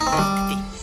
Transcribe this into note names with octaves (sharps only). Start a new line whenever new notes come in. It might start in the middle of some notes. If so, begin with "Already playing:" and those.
D#4
C4
D#3
G3